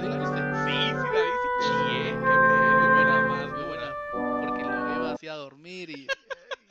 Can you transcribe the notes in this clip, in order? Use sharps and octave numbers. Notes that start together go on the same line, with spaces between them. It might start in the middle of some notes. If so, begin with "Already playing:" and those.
Already playing: G2 D3 F#3 B3 D4
F#4
G4
A4
B4
A4
C5
B4
A4
B4
D2 C3 E3 A3 C4
C5
D5
B2 G3 B3 D4
G4
F#4